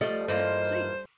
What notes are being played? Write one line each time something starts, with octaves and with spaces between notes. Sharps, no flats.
F3 G3 A3 D#5
G2 E3 A#3 F4 C5 D#5